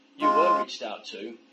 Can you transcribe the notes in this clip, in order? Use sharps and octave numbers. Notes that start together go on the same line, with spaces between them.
G#3 F4